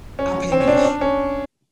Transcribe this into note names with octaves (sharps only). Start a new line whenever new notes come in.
C#4
C4
C#4
D4
C#4
D4
C#4